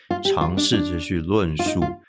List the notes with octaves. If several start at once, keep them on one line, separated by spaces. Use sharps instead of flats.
F4
G4
F4
D4
D4
F4
D#4
F4